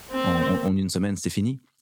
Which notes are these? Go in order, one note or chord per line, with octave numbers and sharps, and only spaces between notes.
A#3 C4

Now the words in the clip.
en, en une semaine, c'est fini.